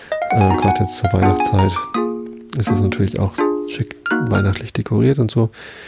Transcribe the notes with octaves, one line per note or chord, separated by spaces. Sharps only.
D#5
F5
F#5
G#5
B3 D#4 F#4 A#5
G#5
F#5
F5
B3 D4 F4 G#4 F#5
G#5
A#5
D6
A#3 F4 G#4 D#6
A#3 D4 F#4
D4 F4 G#4
F6
A#3 D#4 F#4 F#6
F6